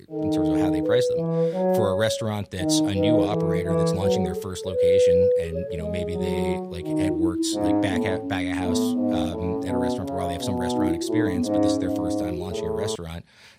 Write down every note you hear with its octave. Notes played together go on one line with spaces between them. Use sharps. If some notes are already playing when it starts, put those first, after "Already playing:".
D#3 A4
A4
B4
E3
F#3 C#5
D#3
D#3 B4
D#5
B4
G#4
E3 A4
E3
F#3 B4
A4
G#4
A4
C#5
B4
G#4
C#5
A4
G#3 G#4
F#3
F#4
D#3
D#4
E4
E4
G#2 C#4
C#4
A2 B3
C#4
C#4
A2 B3
G#2
A2 C#4
B2
C#3
B2
D#4
E4
F#4
A2 D#4
C#4
B3
G#2 C#4
G#2
F#4
G#4
A2